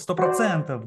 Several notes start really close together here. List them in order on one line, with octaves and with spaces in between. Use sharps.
F#4 C5 D5